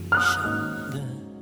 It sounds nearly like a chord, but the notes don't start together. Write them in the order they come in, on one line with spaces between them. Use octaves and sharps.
F6 F#6 D#6